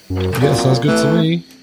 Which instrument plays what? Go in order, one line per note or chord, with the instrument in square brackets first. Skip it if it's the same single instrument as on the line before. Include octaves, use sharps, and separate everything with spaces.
[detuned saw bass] F#2
[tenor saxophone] A#2 [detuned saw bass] F#3
[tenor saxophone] E3 [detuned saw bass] A3